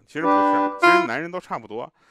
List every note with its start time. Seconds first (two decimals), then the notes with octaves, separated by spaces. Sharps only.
0.23 D4 G4 B4
0.83 E4 F4